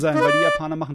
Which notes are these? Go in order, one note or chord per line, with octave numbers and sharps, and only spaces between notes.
D#4
B4
D5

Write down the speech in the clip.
sein, weil die Japaner machen